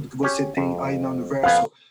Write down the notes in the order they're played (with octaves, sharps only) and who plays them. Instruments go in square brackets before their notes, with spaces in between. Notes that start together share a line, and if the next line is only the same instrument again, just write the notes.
[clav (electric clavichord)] C#4 G4 C#5
F2
[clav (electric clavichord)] F2 B3 G#5 [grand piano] F5